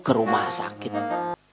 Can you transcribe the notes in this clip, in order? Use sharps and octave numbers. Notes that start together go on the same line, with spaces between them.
A#2
A#3 F#4
F3
G#2
G#2
A#3 D#4
F3 D#4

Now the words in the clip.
ke rumah sakit.